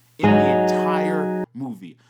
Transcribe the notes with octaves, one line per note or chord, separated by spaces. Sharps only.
G#2 F#3 G#3 D#4 G#4